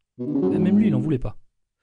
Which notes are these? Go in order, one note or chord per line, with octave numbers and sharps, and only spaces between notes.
B2
D3
C#3
F#3
G#2